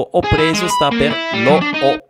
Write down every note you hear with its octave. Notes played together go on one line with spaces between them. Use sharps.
G#4
E4
G#3
B5
A#3
E4
G3
F#3
D4
D#4